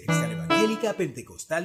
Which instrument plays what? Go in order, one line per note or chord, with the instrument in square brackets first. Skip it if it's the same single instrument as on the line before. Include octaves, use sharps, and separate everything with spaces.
[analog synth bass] E3 [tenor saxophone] D4
[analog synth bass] D3 [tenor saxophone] E4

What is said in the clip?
Cristiana Evangélica Pentecostal